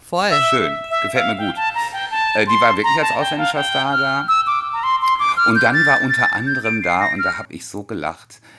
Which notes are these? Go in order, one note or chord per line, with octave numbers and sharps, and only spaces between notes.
E5
E5
F5
G5
A5
A#5
G5
A5
C6
A#5
A5
G5
F5
G5
F6
E6
D6
A#5
C6
C6
D6
F6
G6
A6
A6
G6
D7
C7
A#6
F6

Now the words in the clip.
voll. Schön. Gefällt mir gut. Äh, die war wirklich als ausländischer Star da. Und dann war unter anderem da, und da habe ich so gelacht,